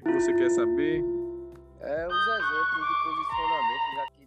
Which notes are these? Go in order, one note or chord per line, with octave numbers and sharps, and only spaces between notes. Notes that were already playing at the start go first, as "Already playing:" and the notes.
E4 F4
D#6 G6
C#6 F#6
D6
A#5 C6
B5